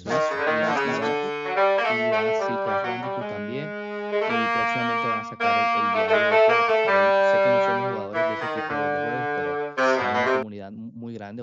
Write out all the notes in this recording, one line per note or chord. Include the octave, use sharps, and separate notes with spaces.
D#3
C#3
D3
D#3
D3
C#3
D3
F#3
G3
A#3
A3
A3
G3
G3
F#3
G3
G#3
G#3
A3
A#3
A#3
A3
A3
G#3
A3
A#3
A3
G3
E3
D#3
D#3
D3
C3
B2
B2
C3